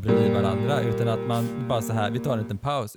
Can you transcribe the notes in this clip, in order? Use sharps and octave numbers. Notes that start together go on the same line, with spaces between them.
A#2 G3